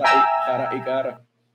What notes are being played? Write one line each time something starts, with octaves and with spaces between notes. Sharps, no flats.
E5 G5 G#5 A#5 E6